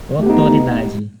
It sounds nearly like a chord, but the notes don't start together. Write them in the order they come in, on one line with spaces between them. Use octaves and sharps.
A3 G4 B3 D#4